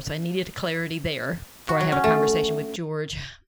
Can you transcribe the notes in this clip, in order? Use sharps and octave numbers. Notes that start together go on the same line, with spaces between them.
F#4
F#3
C#4
A3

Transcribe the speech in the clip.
So I needed clarity there before I have a conversation with George.